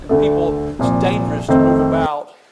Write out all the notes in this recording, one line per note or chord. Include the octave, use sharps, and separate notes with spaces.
D2 D3 A3
C2 A#2 F3
F2 D#3 A3 C4